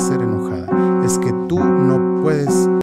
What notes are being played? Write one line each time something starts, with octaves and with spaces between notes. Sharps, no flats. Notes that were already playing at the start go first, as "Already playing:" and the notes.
Already playing: F#3 C4 F#4
F#3 C4 F#4
F#3 C4 F#4
F#3 C4 F#4